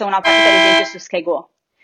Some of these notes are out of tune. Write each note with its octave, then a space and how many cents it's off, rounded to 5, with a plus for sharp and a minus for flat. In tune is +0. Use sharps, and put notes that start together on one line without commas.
E4 +0 G5 +30 C6 +0